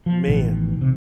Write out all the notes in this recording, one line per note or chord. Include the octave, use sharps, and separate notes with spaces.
F3
A1 B2 D#3
C3